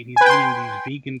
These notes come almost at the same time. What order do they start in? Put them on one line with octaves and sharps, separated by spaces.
G#5 B4 G5 C6